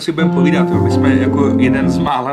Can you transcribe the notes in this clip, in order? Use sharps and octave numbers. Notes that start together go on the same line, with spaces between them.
F3
F3
F3
G2
C4
C#3
A3
C4
C#2
F3